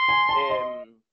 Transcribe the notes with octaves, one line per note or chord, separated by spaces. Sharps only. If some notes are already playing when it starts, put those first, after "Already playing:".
Already playing: C6
G#5
A5
D#5